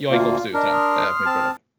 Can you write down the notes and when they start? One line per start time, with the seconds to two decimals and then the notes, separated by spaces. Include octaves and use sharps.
0.10 D2 A#2 A#3 F4
0.54 D4 A#4 D#5
0.71 C6 D#6 F6
1.26 C4 A5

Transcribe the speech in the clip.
Jag gick också ut den eh, på mitt bröllop.